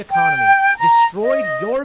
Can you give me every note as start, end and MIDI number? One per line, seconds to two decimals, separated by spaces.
0.11 0.77 79
0.78 1.05 82
1.21 1.69 75